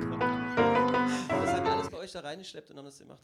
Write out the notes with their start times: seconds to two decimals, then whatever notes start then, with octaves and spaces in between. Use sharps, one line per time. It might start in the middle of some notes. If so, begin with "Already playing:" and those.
Already playing: B1 A2 E3 G#3
0.21 B3 B4
0.57 G2 D3 G3 A#3 C4 A#4
0.75 B3 B4
0.94 B3 B4
1.29 G#1 F#2 C#3 F#3 E4 E5
1.47 F4 F5
1.66 A4 A5